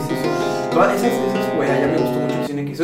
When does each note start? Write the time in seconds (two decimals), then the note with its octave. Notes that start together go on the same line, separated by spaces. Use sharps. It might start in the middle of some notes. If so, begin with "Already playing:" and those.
Already playing: G#3 B3 D#4
0.09 C3
0.24 F4
0.40 G#3
0.72 B3
1.03 C3
1.35 G#3
1.67 B2
1.98 B2
2.29 A3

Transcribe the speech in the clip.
Sí, sí, son- Todas esas, esas, güey, allá me gustó mucho el cine que hizo.